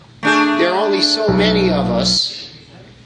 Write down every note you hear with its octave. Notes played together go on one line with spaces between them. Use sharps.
A3 D4 G#4
B1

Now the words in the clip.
There are only so many of us.